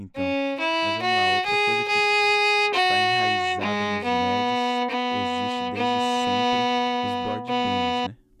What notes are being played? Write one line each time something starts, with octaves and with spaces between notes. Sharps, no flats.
C#4
E4
F#4
G#4
G#4
F#4
G#3
B3
B3
B3
B3